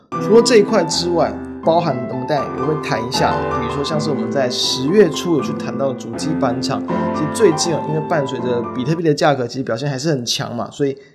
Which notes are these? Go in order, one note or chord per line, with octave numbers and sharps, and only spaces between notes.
C3 E3 B3 D6
B5
A5
E2 C3 G3
A2 G3 C4 C6
E5
A5
F2 D3 G3 D6
D6
C6
B5
E2 D3 G3 B3 A5
C6
D6
C6
A2 G3 B3
F2 C3 G3 C4 B5
C6
C6
A2 F3 B3 D6
F2 C3 F3
G2 F3 A3 C4 C6
D6
C6
G5
A2 G3 C4 A5
A5
B5
G2 F3 A3 C6
D6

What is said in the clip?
除了这一块之外，包含我们大家也会谈一下，比如说像是我们在十月初有去谈到主机板厂，其实最近因为伴随着比特币的价格其实表现还是很强嘛，所以